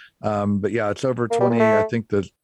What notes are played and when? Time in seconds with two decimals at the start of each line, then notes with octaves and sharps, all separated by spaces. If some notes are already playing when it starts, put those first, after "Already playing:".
1.31 A#3
1.40 G3
1.50 A#2
1.59 A3